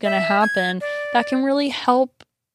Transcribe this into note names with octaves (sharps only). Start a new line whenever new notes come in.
E5
G#6
D5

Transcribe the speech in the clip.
going to happen. That can really help